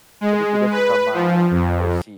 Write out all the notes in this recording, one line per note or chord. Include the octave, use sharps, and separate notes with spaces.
G#3
B4
F3
F2